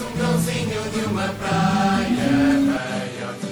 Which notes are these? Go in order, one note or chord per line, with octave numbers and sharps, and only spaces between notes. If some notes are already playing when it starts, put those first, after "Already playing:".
E2 E3
E3
B2
G#2
G#2
G#2 E3
G3
G#3
G3
E2 A#3
B3
B2
C#4
E2